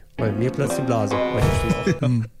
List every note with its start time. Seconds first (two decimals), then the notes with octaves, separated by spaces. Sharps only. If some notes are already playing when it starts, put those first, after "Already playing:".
0.19 E3 F3 A3 B3 C#4
0.70 G3 C4
1.11 B2 G#3
1.42 D2 C3 E3 A#4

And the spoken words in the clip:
Weil mir platzt die Blase. Euch bestimmt auch. ja,